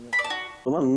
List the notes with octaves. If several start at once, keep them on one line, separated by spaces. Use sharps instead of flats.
B5
D5
A5
F#4